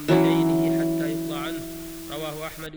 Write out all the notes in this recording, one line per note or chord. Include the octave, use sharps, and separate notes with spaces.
E3 F#3 C#4 E4